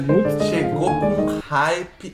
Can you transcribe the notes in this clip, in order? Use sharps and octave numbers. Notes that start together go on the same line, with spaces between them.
G#3 C5
D3 D5
G#3 D#5
F3
F5
D3
D#2 G#5
G#3 D5
D#3 D#5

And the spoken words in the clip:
muito chegou com um hype